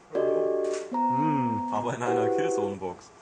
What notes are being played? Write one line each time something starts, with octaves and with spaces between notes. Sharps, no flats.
D4 F#4 G4 A4 D5 D#5
B3 C5 A#5
E4 F#4 G4 B4 C5 F#5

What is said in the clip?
Prolog. Hm. Aber in einer Killzone-Box.